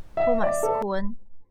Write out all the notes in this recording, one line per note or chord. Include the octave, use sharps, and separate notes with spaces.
E5
D5
A4